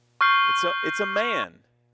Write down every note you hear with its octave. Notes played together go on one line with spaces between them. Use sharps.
C#6 F6 G6 C7